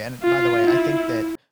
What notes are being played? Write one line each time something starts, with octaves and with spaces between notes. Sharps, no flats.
F4
E4